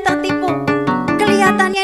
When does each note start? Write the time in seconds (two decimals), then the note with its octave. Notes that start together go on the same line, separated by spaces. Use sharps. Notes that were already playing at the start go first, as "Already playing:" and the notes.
Already playing: G#4
0.08 D4
0.29 D4
0.48 C#3
0.68 D4 G#4
0.87 F#3 B3
1.08 D4 E4
1.27 A3 D4
1.46 G#3 G#4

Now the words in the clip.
tertipu. Kelihatannya